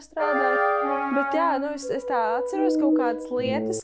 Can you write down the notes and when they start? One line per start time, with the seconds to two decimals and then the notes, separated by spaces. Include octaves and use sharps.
0.20 G#4 D5 F5 G5
0.84 C#4
1.84 B4
2.53 D#4
2.91 B4
3.38 A2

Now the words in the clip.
strādāju. Bet, jā, nu, es, es tā atceros kaut kādas lietas,